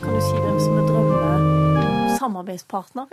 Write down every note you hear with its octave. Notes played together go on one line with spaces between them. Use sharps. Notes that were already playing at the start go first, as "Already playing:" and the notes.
Already playing: G2 D3 F3 C5
C3 D#3 G#3
F2 C3 D#3 D5
C3 G3 A#3 G#5